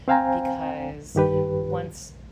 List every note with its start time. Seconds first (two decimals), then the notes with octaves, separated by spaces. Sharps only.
0.08 C4 C5 F5 G5 G#5 A#5
1.15 G2 D#3 G4 B4